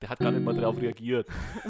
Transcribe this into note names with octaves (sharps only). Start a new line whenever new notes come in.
C#3 F#3 A#3 D#4 F#4
F4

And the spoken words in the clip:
Der hat gar nicht mal darauf reagiert.